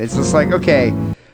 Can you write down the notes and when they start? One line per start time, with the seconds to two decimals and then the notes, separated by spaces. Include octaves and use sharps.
0.10 C2 F#2 F3 F#3 G#3 A#3
0.64 G#1 E2 G#2 E3 A3 C#4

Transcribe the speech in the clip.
It's just like, okay,